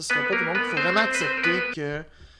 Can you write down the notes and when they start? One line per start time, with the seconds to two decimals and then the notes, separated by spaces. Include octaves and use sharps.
0.10 B3 B4
0.33 A#3 A#4
0.55 B3 B4
0.77 C4 C5
0.99 C4 C5
1.15 B4
1.21 C4 C5
1.37 A#4
1.43 B3 B4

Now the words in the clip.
ne sera pas tout le monde. Il faut vraiment accepter que